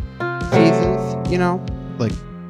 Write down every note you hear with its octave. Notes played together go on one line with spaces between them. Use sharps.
F4
C3 F#3 A3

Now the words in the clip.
seasons, you know, like